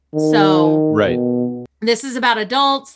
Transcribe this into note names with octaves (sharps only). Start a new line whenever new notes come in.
D#3
B2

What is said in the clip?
So right. this is about adults.